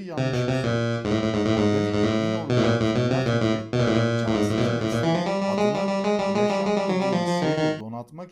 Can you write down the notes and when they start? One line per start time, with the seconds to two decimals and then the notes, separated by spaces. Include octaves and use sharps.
0.17 C3
0.33 B2
0.49 C3
0.63 A#2
1.05 G#2
1.11 A2
1.22 A2
1.34 G#2
1.45 A2
1.57 G#2
1.94 G#2
2.03 A2
2.50 B2
2.58 A2
2.64 A#2
2.80 A2
2.95 B2
3.11 C3
3.26 A#2
3.41 A2
3.73 B2
3.79 A#2
3.87 A2
3.95 A#2
4.27 A2
4.35 G#2
4.50 A2
4.58 B2
4.65 A#2
4.81 A2
4.92 A#2
5.03 E3
5.15 F3
5.26 G3
5.43 G3
5.57 G#3
5.74 G3
5.88 G3
6.04 G#3
6.19 G3
6.35 G#3
6.50 G3
6.66 G#3
6.77 G3
6.89 F#3
7.01 G3
7.12 F3
7.27 F3
7.42 D#3
7.58 D#3